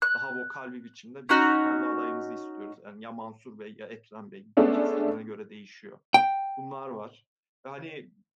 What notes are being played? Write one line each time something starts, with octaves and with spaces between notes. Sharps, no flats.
F#6
C#4 D#4 F#4
G#3 A3 B3 C#4 D4 A4
G5